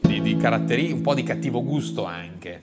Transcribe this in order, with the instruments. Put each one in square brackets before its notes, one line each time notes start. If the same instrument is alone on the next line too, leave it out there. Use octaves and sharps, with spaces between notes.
[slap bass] E3 A3 C#4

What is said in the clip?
di, di caratteri, un po' di cattivo gusto anche,